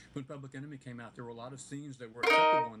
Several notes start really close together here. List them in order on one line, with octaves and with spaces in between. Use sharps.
F4 A#4 D#4 D#5